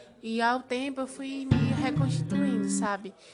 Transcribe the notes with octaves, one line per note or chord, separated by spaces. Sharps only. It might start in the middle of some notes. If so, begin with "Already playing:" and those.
G#2 D3 A#3 B3
D4
B2 D#3
G3 C#4